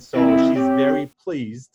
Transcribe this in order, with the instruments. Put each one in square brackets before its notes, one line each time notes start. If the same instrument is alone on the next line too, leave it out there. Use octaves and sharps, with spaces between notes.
[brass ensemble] D#3 E4 [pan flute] C4
[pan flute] C4 [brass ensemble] G4 C#5